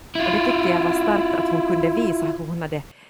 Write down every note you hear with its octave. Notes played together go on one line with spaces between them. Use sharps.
E4 F4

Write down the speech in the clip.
Och det tyckte jag var starkt att hon kunde visa hur hon hade